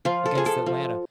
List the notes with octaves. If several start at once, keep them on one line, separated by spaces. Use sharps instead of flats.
F3 F4
A4
F3 G#4
A4
F3